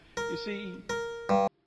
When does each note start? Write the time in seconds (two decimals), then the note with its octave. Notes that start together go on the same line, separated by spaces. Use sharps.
0.17 A#4
0.90 A#4
1.29 G2